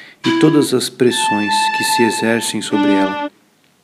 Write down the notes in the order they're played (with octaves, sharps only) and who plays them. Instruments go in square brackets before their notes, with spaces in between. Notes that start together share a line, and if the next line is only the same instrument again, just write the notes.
[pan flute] E4
[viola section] A5
D4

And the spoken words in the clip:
e todas as pressões que se exercem sobre ela.